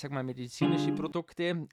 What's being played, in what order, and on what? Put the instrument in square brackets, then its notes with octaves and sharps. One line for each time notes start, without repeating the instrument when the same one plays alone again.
[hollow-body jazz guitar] D3 G3 D4 F4 G#4